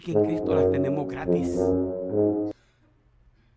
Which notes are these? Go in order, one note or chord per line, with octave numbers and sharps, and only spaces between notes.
G#2
F#2
F2
F#2
G#2